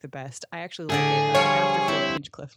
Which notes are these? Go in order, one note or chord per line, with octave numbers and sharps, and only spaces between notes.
A2 D3 G#4 D5
F3 G3 F4 C#5
C4 E4